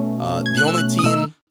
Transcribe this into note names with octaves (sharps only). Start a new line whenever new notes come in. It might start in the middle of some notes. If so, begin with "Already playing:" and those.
Already playing: B2 A3 C#4
G#6
F#6
E6
F#6
D#6
B2 A3 D#4 E6